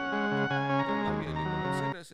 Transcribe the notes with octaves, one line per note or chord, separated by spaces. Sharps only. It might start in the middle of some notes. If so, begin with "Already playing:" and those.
Already playing: C#4 F#5
G#3
C#3
C#3 G#5
C#4
A#5
G#3
D#2
D#2
A#5
F#3
C#3